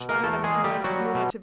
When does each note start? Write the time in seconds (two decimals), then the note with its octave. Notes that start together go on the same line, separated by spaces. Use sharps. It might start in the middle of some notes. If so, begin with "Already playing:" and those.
Already playing: B2
0.09 A#3 A#4
0.23 E2 A3 A4
0.44 G#3 G#4
0.54 A#3
0.64 G3 G4
0.84 F#3 G3 F#4
1.15 B2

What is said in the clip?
schwanger, dann bist du neun Monate